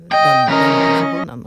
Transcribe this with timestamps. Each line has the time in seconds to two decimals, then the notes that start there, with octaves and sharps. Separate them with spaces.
0.12 D#5 G5
0.48 E3 C#4 A#4 D#5